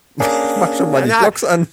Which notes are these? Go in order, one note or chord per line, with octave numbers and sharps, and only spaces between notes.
A#3 C#4 D4 G#4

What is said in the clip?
Ich mach schon mal die Ja, Blocks an.